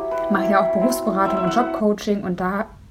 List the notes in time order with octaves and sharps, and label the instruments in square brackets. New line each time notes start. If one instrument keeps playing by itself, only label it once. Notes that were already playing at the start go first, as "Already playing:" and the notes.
Already playing: [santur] F#3 E4 G4
B4
F#3 C4 E4
F#3 C4 E4
F#3 C4 E4 E5
E5
F#5
F#5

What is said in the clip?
mache ja auch Berufsberatung und Jobcoaching und da